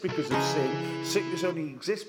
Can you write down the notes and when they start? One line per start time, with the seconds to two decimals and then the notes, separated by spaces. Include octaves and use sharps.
0.08 B1 A4
0.31 C#3 F3 D#4 E4 G#5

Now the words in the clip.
because of sin. Sickness only exists